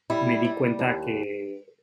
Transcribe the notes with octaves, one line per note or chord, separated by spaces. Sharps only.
G3 E4
G3
D#2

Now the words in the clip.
me di cuenta que